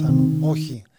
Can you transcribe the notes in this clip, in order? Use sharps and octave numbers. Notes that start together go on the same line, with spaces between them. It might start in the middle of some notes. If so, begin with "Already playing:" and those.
Already playing: D#3
C3